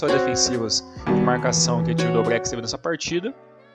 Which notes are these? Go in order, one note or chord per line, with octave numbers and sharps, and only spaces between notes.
C4 F#4 C5 C#5
D#2 B2 G3
E3
F#4 C#5